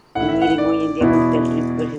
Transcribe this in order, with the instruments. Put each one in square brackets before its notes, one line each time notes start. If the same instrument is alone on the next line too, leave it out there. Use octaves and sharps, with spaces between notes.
[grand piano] A1 A2 A3 E4 F#5
E5
F#5
D5
E2 B2 B3 E4